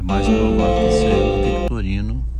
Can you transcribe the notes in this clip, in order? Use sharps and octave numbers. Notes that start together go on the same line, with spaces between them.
G2 G3
A2 A3
F2 F3
D2 D3
F3
G2 G3
F3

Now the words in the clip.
mais provável que seja do Victorino